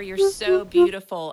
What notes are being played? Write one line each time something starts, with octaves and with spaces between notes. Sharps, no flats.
G4
F#4
F4